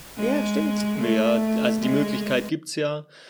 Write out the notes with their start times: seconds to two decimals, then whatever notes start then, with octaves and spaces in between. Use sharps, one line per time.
0.17 G#3
0.98 A3
1.81 G#3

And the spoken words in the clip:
Ja, stimmt. Ja, also die Möglichkeit gibt's ja.